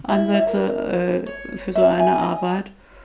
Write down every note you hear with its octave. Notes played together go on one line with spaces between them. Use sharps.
E4
E5
A#4
C#5
E5
G#5
D#5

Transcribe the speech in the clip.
Ansätze äh, für so eine Arbeit.